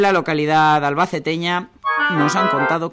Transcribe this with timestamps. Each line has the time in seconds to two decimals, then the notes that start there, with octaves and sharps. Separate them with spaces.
1.85 A#4 D#5 G#5 C#6
1.99 D4
2.17 B3 F4 G4
2.35 G#3 C4 G#4 B4 E5
2.57 G4 A4 A#4 C5 F5 G5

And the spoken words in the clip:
la localidad albaceteña nos han contado